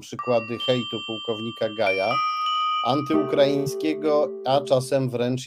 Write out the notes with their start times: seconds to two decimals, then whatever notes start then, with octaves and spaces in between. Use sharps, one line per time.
0.19 D6
0.60 G7
1.87 D7
2.11 D#6
2.46 F#7
3.14 A3 G4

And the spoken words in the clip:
przykłady hejtu pułkownika Gaja, antyukraińskiego, a czasem wręcz